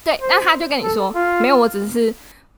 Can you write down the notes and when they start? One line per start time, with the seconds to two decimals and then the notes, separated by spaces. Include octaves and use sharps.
0.22 C5
0.83 A4
1.15 F4